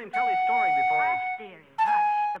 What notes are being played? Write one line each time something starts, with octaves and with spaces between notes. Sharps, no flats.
F#5
A5
G#5